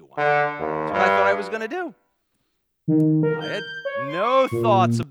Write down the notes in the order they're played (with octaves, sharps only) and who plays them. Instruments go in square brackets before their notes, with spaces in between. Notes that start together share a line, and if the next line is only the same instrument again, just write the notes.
[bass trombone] D3
D#2
G2
[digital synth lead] D#3
A#4
G6
C#5
C6
C#6
A#2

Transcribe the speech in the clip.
one. That's what I thought I was going to do. I had no thoughts of